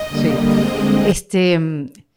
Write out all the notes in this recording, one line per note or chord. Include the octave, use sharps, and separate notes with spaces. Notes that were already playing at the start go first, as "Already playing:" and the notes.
Already playing: D#5
D3 G3 A#3
D3 G#3 C4